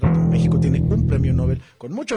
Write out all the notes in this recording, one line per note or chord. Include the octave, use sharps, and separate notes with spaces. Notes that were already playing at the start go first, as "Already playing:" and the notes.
E1 D2 E3 G#3